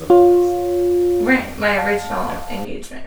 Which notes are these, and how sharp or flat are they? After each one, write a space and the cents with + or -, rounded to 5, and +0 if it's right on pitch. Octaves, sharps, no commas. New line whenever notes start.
F4 +20 C#5 +0
F5 +25 A5 +0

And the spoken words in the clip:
what I meant to say. Right, my original Yeah. engagement